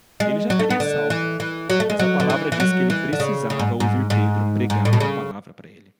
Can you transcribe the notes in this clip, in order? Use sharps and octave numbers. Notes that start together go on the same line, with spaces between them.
G#3
F#3
A3
B3
D3
E3
E3
F#3
A3
G#3
F#3
D3
E3
E3
F#3
E3
D3
C#3
C#3
G#2
G#2
G#2
G#2
A2
B2
C#3